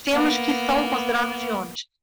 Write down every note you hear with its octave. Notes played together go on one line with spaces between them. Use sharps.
A#3 B3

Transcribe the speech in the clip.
temas que são considerados de homens.